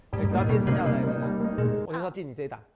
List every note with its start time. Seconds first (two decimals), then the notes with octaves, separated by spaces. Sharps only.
0.13 G#2 G3
0.25 G#2
0.31 A#3 D#4
0.38 A2
0.49 B2 G3
0.67 C3 A#3 D#4
0.86 C3 G3
1.03 A#3 D#4
1.22 G3
1.40 A#3 D#4
1.58 A#2 G#3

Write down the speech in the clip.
哎，只要今天参加来的人，我就好要进你这一档。